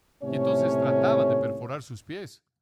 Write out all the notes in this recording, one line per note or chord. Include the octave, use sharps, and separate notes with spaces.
D#2 A2 C3 A3 C#4 C#5